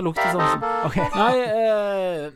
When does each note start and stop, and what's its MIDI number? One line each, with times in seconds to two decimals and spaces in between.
0.17 0.31 67
0.17 0.31 70
0.17 0.31 74
0.17 0.31 76
0.17 0.31 77
0.17 0.31 83
0.38 0.53 60
0.38 0.53 63
0.38 0.53 67
0.38 0.53 69
0.38 0.53 75
0.62 0.84 58
0.62 0.84 69
0.98 1.07 62
0.98 1.07 71
1.12 1.32 74
1.12 1.32 81
1.12 1.32 87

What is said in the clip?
luktesansen. Okay. Nei, eh,